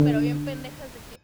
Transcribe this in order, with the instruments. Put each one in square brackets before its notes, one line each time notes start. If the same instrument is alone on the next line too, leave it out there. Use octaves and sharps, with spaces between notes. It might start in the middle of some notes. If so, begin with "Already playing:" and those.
Already playing: [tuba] D3